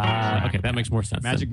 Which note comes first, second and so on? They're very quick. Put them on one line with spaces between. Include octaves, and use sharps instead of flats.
F#3 A#4 F#4 B3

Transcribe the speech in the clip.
Ah, okay, that makes more sense Magic then.